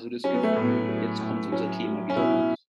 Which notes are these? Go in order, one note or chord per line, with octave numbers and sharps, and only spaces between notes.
F#3 C#4
B3
A3
A2 B3
F#3
A2
F#3 C#4
F#3
C#4
B2 E4